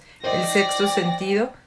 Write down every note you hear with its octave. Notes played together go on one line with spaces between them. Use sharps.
C5 D5 D#5 G5 A#6